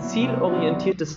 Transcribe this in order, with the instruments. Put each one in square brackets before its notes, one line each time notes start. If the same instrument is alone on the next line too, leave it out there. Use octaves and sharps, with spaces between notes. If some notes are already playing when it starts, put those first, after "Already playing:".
Already playing: [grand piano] A#2 F#3 B3 E4
[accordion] C3
[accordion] C3 [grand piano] D#3 F#3 B3 D4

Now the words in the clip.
zielorientiertes